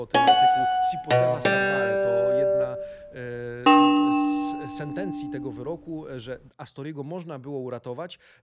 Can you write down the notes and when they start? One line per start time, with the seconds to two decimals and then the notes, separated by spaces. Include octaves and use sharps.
0.14 C#4
0.27 F#5
1.10 B2
1.45 G3
3.66 D4 G5 E7